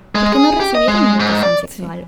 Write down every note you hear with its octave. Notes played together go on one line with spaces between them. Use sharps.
G#3
G#4
G4
D#5
G#3
G#2
D5